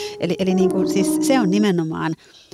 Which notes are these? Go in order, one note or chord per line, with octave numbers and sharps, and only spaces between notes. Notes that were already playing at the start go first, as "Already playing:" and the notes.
Already playing: G#4
F#4
F4
D#4
D4
D#4